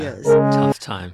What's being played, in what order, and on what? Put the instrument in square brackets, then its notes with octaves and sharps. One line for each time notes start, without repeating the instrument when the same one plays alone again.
[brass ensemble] C#3 G#3 A#4